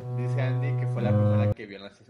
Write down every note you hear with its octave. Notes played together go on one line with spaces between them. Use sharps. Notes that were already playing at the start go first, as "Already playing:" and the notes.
Already playing: B2
G#2